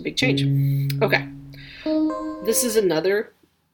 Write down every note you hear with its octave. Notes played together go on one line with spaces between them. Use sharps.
C#3
D#4
C5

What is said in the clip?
big change. Okay, this is another